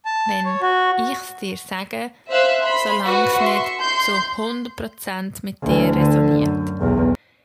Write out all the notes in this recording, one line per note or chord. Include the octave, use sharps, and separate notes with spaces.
A5
C#5
F#4
C5 E5 F5 E6 F#6
B5 C6
F#4 B4
E5 C6 C#6
C6 G6
D2 E3
D3
F#2
B1 E2